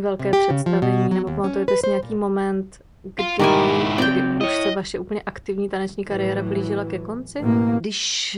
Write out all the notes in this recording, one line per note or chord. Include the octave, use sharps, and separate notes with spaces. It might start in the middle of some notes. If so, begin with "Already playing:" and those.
C3
G4
C#3
F3
B2
F#3
D#2
C#4
B4
C5
A#2
F4
G#2 D#3 E4 D5 G#5
C#3 F#3 C4 D5 G5
E4 C#5 D#5
A2 E3 F#3
A1 B2 A#3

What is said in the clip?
velké představení, nebo pamatujete si nějaký moment, kdy, kdy už se vaše úplně aktivní taneční kariéra blížila ke konci? Když